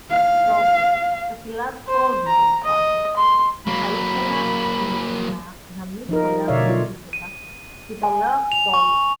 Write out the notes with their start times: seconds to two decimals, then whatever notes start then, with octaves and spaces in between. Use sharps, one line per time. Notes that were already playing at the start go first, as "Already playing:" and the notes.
0.10 F5
1.88 C5
2.27 A#5
2.64 D#5
3.17 C6
3.67 F#3 A#3 B5
6.09 F3 D#4 A#4
6.48 B2 D3 C#5 D5 E5 F5
6.66 F#3 F4
7.13 D#7
8.03 G#5
8.52 F7
8.74 C#6